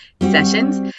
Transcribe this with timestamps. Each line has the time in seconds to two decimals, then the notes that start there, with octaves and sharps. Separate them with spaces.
0.21 G3 C4 F#4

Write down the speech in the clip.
sessions.